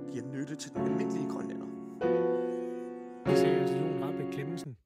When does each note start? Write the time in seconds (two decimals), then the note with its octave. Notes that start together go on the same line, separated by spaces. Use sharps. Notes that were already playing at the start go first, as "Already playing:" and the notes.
Already playing: C#3 F3 B3 D4
0.75 C#3 F#3 A3 C#4 F4
2.01 F3 B3 F#4 B4
3.26 C#3 F#3 C#4 F4 G#4